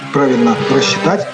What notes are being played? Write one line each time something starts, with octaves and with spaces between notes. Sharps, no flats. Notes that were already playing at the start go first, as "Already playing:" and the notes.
G#4 A#4 B4
G3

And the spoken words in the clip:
правильно рассчитать,